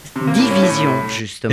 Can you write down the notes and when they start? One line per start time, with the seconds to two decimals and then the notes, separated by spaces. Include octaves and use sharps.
0.16 C3
0.27 A#3
0.39 A2
0.51 C#4
0.62 A2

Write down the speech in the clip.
division, justement?